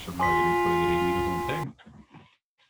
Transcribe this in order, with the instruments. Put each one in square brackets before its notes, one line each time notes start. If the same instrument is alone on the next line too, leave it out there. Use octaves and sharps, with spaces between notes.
[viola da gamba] F4 [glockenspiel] G#5 C6 B6